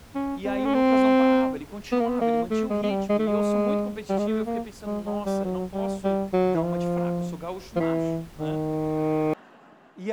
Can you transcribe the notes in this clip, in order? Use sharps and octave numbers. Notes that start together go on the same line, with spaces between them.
C#4
C4
C#4
C4
B3
A#3
B3
A#3
A3
G#3
G#3
G3
G#3
A3
G#3
G3
G#3
A3
A#3
G#3
G#3
G3
F#3
G3
G3
F#3
E3
F3
F3
E3
D#3